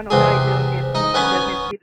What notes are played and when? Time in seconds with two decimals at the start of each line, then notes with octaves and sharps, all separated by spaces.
0.10 E2 C3 G#4
0.95 D#4
1.14 B3 C#4 G#5